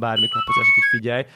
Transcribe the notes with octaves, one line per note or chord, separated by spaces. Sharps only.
F#7
E6
C#6
C#7
G#6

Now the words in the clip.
bármi kapacitásod, hogy figyelj.